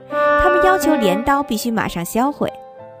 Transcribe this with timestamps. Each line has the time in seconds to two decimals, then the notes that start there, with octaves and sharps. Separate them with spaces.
0.13 D4
0.82 C#4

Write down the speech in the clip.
他们要求镰刀必须马上销毁。